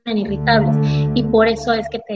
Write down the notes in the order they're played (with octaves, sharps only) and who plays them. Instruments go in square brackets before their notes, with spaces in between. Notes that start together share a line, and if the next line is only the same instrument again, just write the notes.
[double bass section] D2 D3 A3